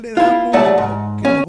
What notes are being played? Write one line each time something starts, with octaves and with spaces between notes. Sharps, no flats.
E4 F4
C2 F#3 A3 D5 F#5 A5
G#2
C#4